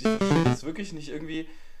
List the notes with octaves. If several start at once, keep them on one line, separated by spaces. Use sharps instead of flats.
A3
G3
D3
E3
B2